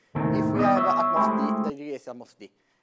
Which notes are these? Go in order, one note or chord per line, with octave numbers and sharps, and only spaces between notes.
D#2 A2 C3 D#3 C4
G3 B3 D5 D#5
C#5 E5
G#3 A3 C4 E4 G4 G#4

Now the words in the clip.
If we have at most d, the degree is at most d.